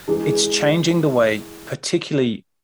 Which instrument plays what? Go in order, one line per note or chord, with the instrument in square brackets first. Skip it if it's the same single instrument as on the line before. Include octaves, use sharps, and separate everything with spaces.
[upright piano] E3 G#3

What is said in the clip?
it's changing the way, particularly